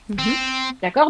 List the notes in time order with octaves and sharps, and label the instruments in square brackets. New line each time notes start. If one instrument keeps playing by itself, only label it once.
[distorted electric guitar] C4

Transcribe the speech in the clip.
Mhm. D'accord?